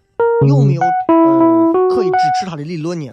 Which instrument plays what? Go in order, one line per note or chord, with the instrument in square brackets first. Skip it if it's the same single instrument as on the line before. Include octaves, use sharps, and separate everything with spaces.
[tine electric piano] A#4
C#3
F#5
E4
E4
F#4
F#5